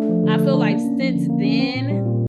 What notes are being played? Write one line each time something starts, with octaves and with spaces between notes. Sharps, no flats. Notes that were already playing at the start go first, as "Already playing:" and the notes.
Already playing: A3 D4
F3
D3
A3
D4
A#3
C#4
F3
D3
A#3
C#4
C4
A#2
G3
A#2